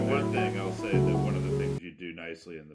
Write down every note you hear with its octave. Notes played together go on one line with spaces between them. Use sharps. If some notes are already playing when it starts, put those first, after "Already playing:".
Already playing: A2 F#3 A3
G#4
E4
F#4
F#4
E4
C#2 C#3 F#3 A3 F#4
E4
F#4
G#4